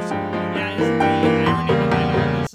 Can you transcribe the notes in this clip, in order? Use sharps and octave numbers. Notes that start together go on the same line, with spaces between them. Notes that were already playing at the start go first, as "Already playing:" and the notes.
Already playing: F3 G#3
G2 G5
F3 G#3
G2
E3 A#3
G2 G5
E3 A#3
E2 C6
C#3 G3 A#3
E2
C#3 G3 A#3